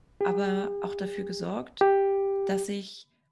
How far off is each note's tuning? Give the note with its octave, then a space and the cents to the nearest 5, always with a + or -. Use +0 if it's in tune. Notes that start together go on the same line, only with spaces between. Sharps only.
G4 +45
G4 +5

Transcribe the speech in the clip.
aber auch dafür gesorgt, dass ich